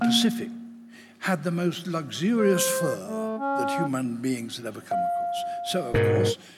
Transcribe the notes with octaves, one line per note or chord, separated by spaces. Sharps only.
A#3
C5
A3
C#4
F5
G#2 B2 A#4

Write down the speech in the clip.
Pacific had the most luxurious fur that human beings had ever come across. So, of course,